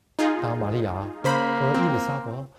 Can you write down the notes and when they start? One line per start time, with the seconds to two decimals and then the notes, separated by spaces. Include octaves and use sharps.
0.19 D#4 F4 G#4
1.24 C#3 A#3 C5 B5
1.74 C4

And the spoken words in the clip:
当玛利亚。和伊丽莎白